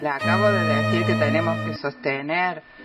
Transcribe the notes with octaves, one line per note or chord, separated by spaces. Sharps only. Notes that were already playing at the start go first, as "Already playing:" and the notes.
A2 D#5